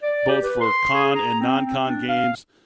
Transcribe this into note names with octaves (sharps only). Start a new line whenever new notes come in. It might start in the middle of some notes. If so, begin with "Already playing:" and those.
D5
G4
B4
C6
G#4
A#5
C4
C4
D4
F5